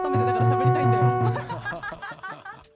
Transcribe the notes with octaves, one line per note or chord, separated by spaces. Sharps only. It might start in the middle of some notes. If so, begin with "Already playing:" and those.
Already playing: F#4
A2
A#2
B2
A#2
B2
A#2